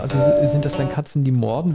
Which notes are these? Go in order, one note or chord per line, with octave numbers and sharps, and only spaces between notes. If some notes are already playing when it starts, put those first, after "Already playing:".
G2
F#3